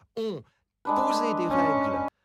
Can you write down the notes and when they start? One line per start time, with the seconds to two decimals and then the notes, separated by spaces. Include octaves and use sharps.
0.85 G#3 D4 B4
1.51 C#4